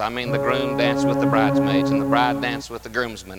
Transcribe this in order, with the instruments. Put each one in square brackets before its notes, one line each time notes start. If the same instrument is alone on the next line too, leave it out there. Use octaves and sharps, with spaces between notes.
[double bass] C#3 C#4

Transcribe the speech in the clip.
I mean the groom danced with the bridesmaids and the bride danced with the groomsmen